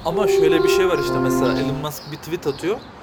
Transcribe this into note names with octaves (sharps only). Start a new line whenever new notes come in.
F#4 G4
F4
C3